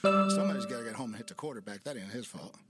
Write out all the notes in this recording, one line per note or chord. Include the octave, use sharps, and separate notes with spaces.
G3 D5 E6